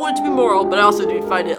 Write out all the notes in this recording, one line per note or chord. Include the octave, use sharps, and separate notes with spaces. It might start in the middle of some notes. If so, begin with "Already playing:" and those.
Already playing: C3 D4
G#3
F#4
F3
G4
G#3
G4
F3 G#4
F3 A4
G#3 A#4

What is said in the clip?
want it to be moral, but I also do find it